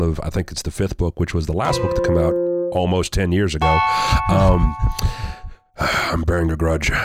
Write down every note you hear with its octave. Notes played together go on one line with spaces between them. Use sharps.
F3 B4
F#5 A5 C#6